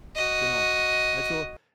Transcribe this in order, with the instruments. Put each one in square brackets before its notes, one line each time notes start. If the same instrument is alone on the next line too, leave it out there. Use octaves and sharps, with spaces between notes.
[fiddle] F#4 D#5